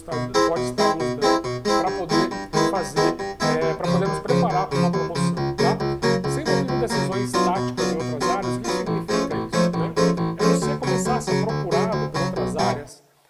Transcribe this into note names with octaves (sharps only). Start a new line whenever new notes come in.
B2
G#3 C4 E4
B2
G#3 C4 E4
B2
G#3 C4 E4
B2
G#3 C4 E4
G2
D#3 G#3 B3 E4
G2
D#3 G#3 B3 E4
G2
D#3 G#3 B3 E4
G2
D#3 G#3 B3 E4
D#2
C#3 F3
D#2
C#3 F3
D#2
C#3 F3
D#2
C#3 F3
C#2
C#3 F#3 A#3
C#2
C#3 F#3 A#3
C#2
C#3 F#3 A#3
C#2
C#3 F#3 A#3
B2
F#3 B3 D4 F4
B2
F#3 B3 D4 F4
B2
F#3 B3 D4 F4
B2
F#3 B3 D4 F4
A1
G#2 F3 A3 C#4
A1
G#2 F3 A3 C#4
A1
G#2 F3 A3 C#4
A1
G#2 F3 A3 C#4
D2
C#3 F#3
D2
C#3 F#3
D2
C#3 F#3
D2
C#3 F#3
B1
B2 G3 B3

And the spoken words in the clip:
estar, pode estar nos dando para poder fazer, é, para poder nos preparar para uma promoção, tá? Ser envolvido em decisões táticas em outras áreas, o que significa isso, né? É você começar a ser procurado por outras áreas